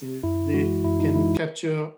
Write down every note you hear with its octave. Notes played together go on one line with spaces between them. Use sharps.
F#2 E4
E3 G#3 F#4
F#2 E4
D#4
E3 G#3 E4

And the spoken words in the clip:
They, they can capture